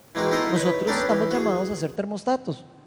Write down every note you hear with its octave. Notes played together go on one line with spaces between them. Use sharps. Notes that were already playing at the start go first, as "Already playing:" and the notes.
E3 G#3 A#3 C4 F#4
D#4 E4 A4 A#4 C5 D#5
B4 C#5
B3 C#4 D4 G4 A4 A#4
E3
F#4 G#4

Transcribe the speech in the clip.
Nosotros estamos llamados a ser termostatos,